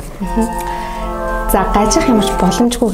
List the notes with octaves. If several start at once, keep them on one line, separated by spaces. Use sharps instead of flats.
F3 A#5
A5
F3 A#5
A#5
A3
F3 E5
D5
C5
A3
A4
A3
A4
C3 A4
F3
G4
F3 A4
G4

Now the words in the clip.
вэ? За гажих ямарч боломжгүй